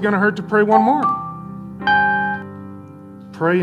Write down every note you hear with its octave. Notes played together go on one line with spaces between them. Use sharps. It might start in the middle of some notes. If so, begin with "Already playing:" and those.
G5 A5
D6
G#5 G6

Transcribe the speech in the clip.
going to hurt to pray one more? Pray